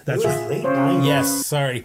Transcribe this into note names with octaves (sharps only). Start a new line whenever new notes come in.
F4 G#4 E5
C#3 C5 C#5
B4 B5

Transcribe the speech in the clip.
That's it was late 90s. Yes, sorry.